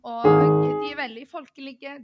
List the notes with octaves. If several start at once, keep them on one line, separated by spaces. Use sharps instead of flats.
G#1 G#4
G#1